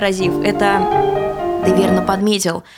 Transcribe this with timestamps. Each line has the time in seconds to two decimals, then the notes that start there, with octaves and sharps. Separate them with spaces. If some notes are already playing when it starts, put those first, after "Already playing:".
0.20 D3 G3 D4 F4 F5
0.55 F4 F5
0.73 G#4 G#5
0.86 G#5
0.91 D3 G3 D4 G4 G5
1.15 D#5
1.39 F4 F5
1.62 F3 A#3 D4 D#5
1.86 D#5